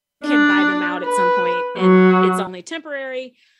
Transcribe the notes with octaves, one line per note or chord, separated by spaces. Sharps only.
D4
B4
F#3